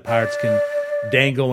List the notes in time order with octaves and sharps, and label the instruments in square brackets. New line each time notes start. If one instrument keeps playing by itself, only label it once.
[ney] D5